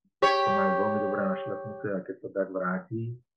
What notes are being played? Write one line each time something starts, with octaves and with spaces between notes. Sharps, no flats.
G4 C#5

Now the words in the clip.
to majú veľmi dobre našľapnuté a keď to tak vráti,